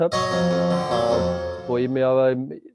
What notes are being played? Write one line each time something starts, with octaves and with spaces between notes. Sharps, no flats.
F#3 C#5 D#5
F2
F2
D3
F#3
F2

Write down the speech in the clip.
habe, äh, wo ich mir aber